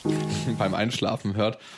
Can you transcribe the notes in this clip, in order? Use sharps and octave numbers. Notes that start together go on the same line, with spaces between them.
D#3 G#3 F#4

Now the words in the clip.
beim Einschlafen hört,